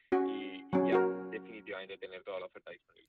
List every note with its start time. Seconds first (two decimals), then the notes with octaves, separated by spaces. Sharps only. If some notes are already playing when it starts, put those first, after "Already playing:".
0.12 C#4 F#4
0.73 F#3 C#4
0.92 F#4 A#4